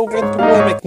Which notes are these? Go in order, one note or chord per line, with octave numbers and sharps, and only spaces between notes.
A#4
C5
G#2 C#5
G3 A#3 D#4 F5
D#5
G#2
C#5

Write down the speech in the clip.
o grande problema, é que